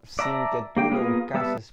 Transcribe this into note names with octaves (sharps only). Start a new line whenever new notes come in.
D5 E5 A5 A#5
A#3 G4 G5
A#3 B3 F4 G#4 A#4
G3 B3 E5 A5